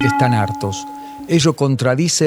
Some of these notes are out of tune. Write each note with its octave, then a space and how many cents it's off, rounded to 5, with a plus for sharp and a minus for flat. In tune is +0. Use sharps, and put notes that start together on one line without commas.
C#4 +35